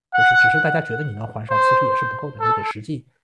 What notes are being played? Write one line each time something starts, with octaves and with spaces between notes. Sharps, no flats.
F#5
C5
A4